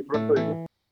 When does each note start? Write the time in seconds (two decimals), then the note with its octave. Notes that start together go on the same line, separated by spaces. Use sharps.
0.14 A2 A3 A4
0.36 E3 A3 A4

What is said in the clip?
pronto decimos,